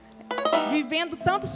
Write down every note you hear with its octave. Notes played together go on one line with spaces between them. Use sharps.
B4
C#5
D#5
E3 G3 B3 D#4 E5